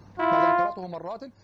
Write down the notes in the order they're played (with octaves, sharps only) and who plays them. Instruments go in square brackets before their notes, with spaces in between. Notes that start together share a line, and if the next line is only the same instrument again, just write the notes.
[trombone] E4 [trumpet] F4